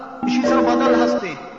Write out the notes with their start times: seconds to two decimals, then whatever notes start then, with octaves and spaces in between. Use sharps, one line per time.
0.23 B3
0.44 E4 B4 D5
0.64 B3
0.85 E4 B4 D5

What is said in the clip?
اسی سر بدل ہستے